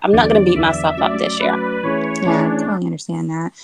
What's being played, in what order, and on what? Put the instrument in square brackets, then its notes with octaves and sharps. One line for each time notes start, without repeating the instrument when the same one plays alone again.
[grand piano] E2 D3 F#3 B3 [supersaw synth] D5
[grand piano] E2 D3 F#3 B3 [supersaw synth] E5
[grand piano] F#3 A3 C#4 F#4 [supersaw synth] D5
[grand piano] F#3 A3 C#4 F#4 [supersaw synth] B4
[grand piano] E3 A3 C#4 G#4 [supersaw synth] C#5
[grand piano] E3 A3 C#4 G#4 [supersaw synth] D4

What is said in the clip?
I'm not gonna beat myself up this year. Yeah, I totally understand that.